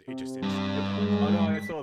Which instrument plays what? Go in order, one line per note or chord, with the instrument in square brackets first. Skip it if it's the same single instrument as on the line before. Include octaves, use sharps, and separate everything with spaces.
[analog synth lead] C3
[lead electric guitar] G2
[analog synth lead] G#3
B6